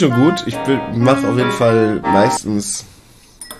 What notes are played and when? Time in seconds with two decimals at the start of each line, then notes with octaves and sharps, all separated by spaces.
0.11 F4
0.52 E2 D#3 G3 A#3 C#4 D#4
1.00 C#4
1.39 G3 G#3 C#4 F#4 G#4 D5
1.60 F4
2.03 D#3 A#3 C4 D4 G4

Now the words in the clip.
schon gut. Ich mache auf jeden Fall meistens.